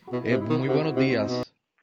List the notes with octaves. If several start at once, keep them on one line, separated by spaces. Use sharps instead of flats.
F#4
B2 E4
D#4
C3
E4
D#3
F#4
C3 F#4
E4
C3 D#4
C4
B2 D#4